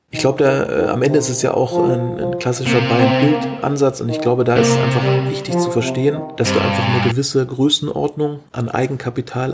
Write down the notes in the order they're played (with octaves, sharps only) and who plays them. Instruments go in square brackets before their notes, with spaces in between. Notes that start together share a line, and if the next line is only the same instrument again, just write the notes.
[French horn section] D#3
D#3
D#3
C3
D#3
F3
F3
[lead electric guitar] C3 [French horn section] A#3
[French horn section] C4
A#3
D#3
[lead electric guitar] C3 [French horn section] A#3
[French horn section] G3
F3
C3
D#3
[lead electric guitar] G2 [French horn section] C3